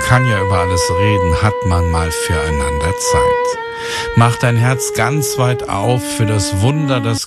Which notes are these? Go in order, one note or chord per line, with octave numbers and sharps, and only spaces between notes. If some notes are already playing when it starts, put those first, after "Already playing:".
Already playing: C5
B4
B4
A#4
B4
B4
A#4
G#4
D4
C#4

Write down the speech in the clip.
kann ja über alles reden, hat man mal füreinander Zeit. Mach dein Herz ganz weit auf für das Wunder, das